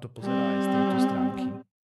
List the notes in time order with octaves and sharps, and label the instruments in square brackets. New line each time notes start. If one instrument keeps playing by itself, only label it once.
[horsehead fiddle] G3 C4